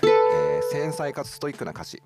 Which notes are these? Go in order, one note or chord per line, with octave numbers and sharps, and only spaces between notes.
A4 B4